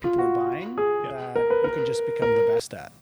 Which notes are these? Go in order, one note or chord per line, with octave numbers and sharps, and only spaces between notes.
F4
F#4
G#4
A#4
B4
A#4
A#4